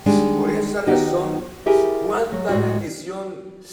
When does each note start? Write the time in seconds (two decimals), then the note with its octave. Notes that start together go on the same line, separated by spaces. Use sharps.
0.06 D#3 G3 G#3 D4 G#4
0.87 D#3 B3 D#4 F#4 G4
1.66 E4 G4 G#4 A#4 E5
2.32 F#3
2.49 A2 G#3 F#4